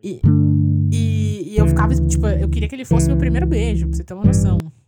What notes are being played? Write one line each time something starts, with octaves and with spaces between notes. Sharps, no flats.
G2 D3 A3 D4
D2 C#3 E3
C#2 C#3 E3
A1 G2 E3 G3